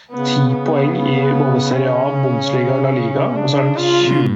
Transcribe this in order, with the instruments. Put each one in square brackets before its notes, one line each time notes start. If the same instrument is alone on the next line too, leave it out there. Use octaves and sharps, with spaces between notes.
[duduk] C#3 [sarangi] B3
[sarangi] B3
[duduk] C#3 [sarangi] C#4
[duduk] B2
[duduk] C#3 [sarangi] D4
[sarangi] F4